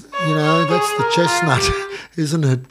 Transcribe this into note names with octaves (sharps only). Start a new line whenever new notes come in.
C#5
C#5
G#4
A#4
F4
G4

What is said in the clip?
you know, that's the chestnut, isn't it?